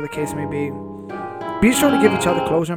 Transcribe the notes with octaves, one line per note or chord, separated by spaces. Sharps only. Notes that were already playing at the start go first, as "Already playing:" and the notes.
Already playing: A#4
G2 E3 G#3
A#2 G#3 G4
E4
C#4
C4
C#4
C3 F3 G#3 A#3
C4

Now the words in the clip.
the case may be, be sure to give each other closure,